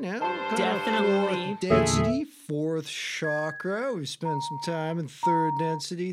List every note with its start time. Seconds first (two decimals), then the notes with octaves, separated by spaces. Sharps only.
0.22 G2 C5 A5
1.70 E2 A#2 D3 G#3 A3 G#4 A4 E5
3.24 G#6
4.25 A#5
5.23 A#5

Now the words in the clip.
know, kind Definitely. of fourth density, fourth chakra. We spend some time in third density,